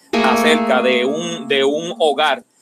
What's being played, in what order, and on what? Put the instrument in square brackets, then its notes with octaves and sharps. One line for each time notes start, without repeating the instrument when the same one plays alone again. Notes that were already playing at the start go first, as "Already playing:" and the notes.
[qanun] A3 A#3 G#4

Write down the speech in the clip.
acerca de un, de un hogar